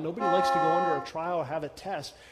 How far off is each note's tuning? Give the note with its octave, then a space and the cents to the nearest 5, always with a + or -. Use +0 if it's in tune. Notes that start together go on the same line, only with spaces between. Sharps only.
C#4 -45 F4 +20